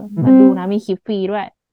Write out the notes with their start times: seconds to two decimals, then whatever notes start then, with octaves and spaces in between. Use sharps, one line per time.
0.16 E3
0.22 B2
0.27 C4